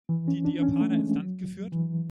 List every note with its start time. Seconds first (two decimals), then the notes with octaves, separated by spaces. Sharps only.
0.09 E3
0.28 C#4
0.45 D4
0.63 C#4
0.81 A3
0.99 G#3
1.18 F#3
1.72 E3